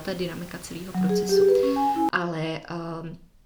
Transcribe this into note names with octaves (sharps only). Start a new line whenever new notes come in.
F#3
G#4
G4
B4
C#4
G#5
E4